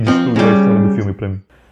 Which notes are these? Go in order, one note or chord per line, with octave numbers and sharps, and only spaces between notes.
F3 C4
C#3 G3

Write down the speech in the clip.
destruiu a história do filme pra mim.